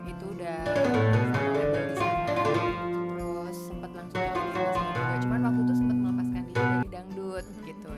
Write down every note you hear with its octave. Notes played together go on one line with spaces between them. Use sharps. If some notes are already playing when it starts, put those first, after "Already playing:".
Already playing: F3 F4
D4
C#4
B3
A2 A3
B2 B3
C#3 C#4
D3 D4
C#3 C#4
F#4
F3 F4
D4
F4
D3 D4
F3 F4
F#3 F#4
F3 F4
F#3 F#4
F3 F4
B2 B3
B2 B3